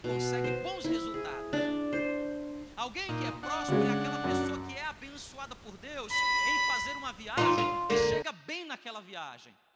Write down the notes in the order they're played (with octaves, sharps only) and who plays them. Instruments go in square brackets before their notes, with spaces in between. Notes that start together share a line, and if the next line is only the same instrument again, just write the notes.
[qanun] B2
C5
E4
G#4
D4
C5
[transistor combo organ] A#2 D#4
D4 F#5
[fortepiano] C#3 G#3
F#2
[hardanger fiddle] B5
[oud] E3 D#4 F4
F4
D3 A#3